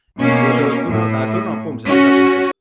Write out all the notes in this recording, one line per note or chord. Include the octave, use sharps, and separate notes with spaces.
B2 A#3 C#4
A2
C#4 F#4